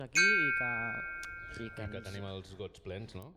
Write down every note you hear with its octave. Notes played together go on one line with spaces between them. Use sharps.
F6 G6 C#7 D#7